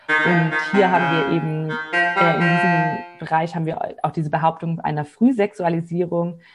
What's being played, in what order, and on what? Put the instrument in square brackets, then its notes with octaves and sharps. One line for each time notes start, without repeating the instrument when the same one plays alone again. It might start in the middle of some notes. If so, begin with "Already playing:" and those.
[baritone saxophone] D#3
D#3
F3
D#3
C3
C3
C#3
D#3
F3
G3
F3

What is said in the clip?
Und hier haben wir eben äh, in diesem Bereich haben wir auch diese Behauptung einer Frühsexualisierung.